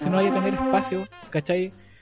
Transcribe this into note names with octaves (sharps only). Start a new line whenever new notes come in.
D3
G#3
F4
C4